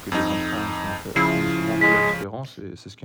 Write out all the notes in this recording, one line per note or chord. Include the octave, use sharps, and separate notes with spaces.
F2 D#4
C#3 F3 E4 C7
G#3 B6